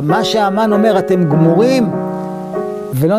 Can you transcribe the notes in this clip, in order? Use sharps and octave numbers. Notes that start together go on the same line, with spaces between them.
G#3 F#4 C#5
G#3 F#4 C#5
D#3 F#3 D#4
D#3 F#3 D#4
G#3 F#4 D#5